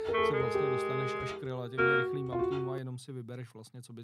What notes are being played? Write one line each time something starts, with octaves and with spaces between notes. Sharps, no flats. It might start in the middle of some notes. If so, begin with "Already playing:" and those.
Already playing: A4
A#4
A3 G#4
A4
G#3
G#4
G4
A#3 F#4
F4
F#4